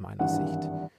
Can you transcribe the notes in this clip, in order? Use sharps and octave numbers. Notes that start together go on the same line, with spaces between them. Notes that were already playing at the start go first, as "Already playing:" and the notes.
G#1 G2 E3 G3 F#5